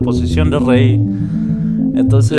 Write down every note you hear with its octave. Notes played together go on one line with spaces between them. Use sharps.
B2
E2
E2
B2
B3
A2
D4
G3
E3
A3
E3
A3
C4
C4
A2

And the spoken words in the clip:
posición de rey. Entonces,